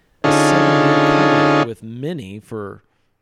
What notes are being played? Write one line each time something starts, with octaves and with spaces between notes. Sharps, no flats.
D3 C#4 D#4 F4 G#4 A4